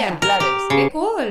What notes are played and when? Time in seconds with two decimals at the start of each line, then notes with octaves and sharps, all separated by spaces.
0.22 A#4
0.40 G4
0.70 C#3